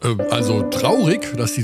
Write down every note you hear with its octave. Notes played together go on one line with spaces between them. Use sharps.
D4
B3
D4
C4
D4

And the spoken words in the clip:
äh, also traurig, dass die